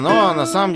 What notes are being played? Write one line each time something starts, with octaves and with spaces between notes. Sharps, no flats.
E4